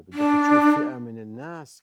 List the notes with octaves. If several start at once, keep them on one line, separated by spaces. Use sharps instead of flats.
D4